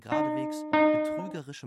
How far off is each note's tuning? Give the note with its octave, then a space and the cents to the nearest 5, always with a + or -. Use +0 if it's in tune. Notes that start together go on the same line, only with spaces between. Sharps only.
D#4 -35
D#4 -25